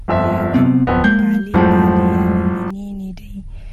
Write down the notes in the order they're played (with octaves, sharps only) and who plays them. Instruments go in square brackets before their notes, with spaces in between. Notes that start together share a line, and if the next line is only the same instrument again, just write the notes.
[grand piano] G1 F2 E5
[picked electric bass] C3 B3 C4
[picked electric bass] D1 [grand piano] F2 B3
[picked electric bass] G#3 A#3 [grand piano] G6
[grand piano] G#1 A2 F3 [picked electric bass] F2 F#3 G#3